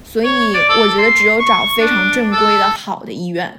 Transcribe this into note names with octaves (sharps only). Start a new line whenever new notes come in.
C#5
D5
A4
C6
C#6
D4
A4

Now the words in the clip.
所以我觉得只有找非常正规的好的医院。